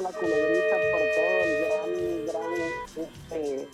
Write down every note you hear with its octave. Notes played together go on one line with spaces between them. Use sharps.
A4 D#5 D6
B4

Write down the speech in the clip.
la culebrita por todo el gran, gran este,